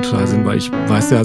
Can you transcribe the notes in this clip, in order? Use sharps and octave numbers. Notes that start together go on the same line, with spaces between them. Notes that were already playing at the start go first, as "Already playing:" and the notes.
Already playing: B3
B2
A2 E3 C#4
D4